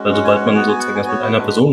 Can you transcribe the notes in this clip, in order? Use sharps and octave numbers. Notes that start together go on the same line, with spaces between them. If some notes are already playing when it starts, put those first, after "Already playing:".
Already playing: G#3 C#4 F#4
F#5
G#5
F#5
G#5
B3 F#4 F#5
G#5
F#5
G#5
C#5
B4
G#3 D4 F#4